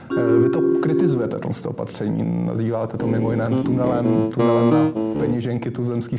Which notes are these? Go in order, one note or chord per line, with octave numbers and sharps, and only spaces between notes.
C#4 F4 G4
G#1
C3
F#1
D1
A2
A#2
D#3
A2
D2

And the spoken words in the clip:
Eh, vy to kritizujete, to opatření, nazýváte to mimo jiné tunelem, tunelem na peněženky tuzemských